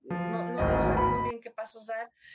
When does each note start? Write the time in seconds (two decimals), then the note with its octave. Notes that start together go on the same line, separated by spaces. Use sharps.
0.10 F3
0.58 D1 G#1 D#5
0.97 B5